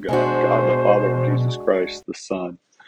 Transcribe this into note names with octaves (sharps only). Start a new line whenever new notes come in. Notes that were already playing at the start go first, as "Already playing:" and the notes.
B2 G#3 D4 F#4 C5